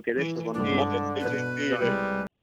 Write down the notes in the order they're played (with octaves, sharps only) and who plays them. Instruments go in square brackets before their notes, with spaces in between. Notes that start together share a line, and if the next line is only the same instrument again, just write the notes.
[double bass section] E3
[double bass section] C2 G2 G#3 [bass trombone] D3 [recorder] D4
[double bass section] B2 [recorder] B4
[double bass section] C2 G#3 [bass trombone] G3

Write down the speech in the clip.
che hai detto sei con un modo sei gentile.